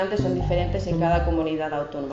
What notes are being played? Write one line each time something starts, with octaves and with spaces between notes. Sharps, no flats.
C3
G1
F#1
E3
C#2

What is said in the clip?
antes son diferentes en cada comunidad autónoma.